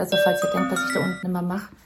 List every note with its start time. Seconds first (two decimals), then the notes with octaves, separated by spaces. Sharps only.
0.12 D5
0.42 D#6
0.57 C4
0.76 F6
0.90 B6